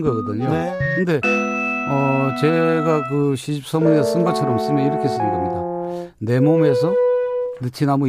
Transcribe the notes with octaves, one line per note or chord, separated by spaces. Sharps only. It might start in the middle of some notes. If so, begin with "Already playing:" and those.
B3 D#6
G#4 G5
C#5
C#3 E3 A#6
G#3 B3 F4 B4 E5 E7
A3 A#4 D5
F#4 C#6
F3 G#5
B4